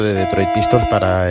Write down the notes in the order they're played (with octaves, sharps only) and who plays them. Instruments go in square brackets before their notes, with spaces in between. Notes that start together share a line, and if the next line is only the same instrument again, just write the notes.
[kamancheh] E4 F5